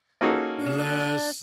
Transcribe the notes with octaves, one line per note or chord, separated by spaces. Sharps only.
A#3 C#4 D#4 F#4 G#4 A4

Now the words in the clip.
Bless